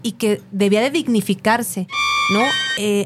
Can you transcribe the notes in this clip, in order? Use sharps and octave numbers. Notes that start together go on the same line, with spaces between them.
C#6 D6
G6 A#6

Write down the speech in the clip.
y que debía de dignificarse, ¿no? Eh,